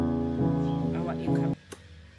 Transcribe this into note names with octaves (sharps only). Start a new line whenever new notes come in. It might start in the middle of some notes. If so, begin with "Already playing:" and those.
Already playing: E2 C#3 E3
C#3 E3
E2
C#3 E3